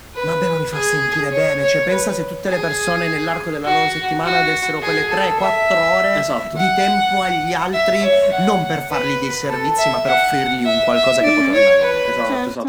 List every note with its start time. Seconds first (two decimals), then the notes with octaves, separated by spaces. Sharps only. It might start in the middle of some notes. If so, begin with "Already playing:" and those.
0.15 B4
0.73 G#4
1.32 C#5
1.61 C#5
1.90 B4
2.48 G#4
3.65 F#4
4.23 F#4
4.82 G#4
5.11 A4
5.40 E5
6.57 F#5
7.73 E5
8.03 C#5
8.32 F#5
8.91 B4
9.48 A4
9.78 E5
10.07 F#5
10.66 E5
10.95 E5
11.24 D5
11.53 C#5
11.82 B4